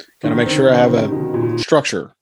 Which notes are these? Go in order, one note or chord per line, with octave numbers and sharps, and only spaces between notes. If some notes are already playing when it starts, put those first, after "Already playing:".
D3 D#3
D3
C4
C#3
D#3
C#3
C3 D#3
B2 D#3
A#2 A#3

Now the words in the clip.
got to make sure I have a structure.